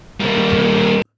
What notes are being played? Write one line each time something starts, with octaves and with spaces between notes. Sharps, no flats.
G3 A#3